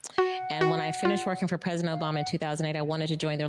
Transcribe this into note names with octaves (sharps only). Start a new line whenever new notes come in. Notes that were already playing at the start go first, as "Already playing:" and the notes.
F#4 F#5
F#4
F4
F5
F#5